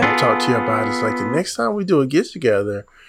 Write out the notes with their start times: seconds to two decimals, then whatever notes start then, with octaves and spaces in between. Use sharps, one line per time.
0.02 B3 F4 G#4 A4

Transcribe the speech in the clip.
um, talk to you about is like the next time we do a get together,